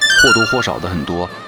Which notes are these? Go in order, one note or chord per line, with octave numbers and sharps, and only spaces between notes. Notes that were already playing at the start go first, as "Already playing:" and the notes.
A6
G6
F#6
F6